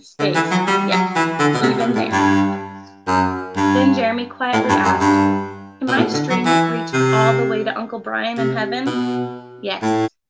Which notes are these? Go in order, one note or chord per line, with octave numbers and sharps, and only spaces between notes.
D3
E3
F#3
G3
F#3
E3
D3
B2
C3
B2
A2
G2
F#2
G2
A2
G2
F#2
G2
B2
A2
D3
F#3
E3
C3
C3
B2
A2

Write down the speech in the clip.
space? Yes, even there. Then Jeremy quietly asked, Can my string reach all the way to Uncle Brian in heaven? Yes,